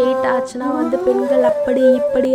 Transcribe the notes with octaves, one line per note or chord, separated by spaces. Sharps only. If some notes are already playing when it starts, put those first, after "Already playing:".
Already playing: C4
C#4
D#4
E4
F4
F#4
G4
C#5
D5
D#5
D5
C#5
C5
D5
C#5